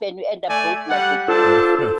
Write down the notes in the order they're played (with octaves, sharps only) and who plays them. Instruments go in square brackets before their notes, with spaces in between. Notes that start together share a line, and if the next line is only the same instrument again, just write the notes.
[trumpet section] A3 D5 G#5
G3 F#5
[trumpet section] D4 C5 A5 [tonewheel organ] F4 A4 E6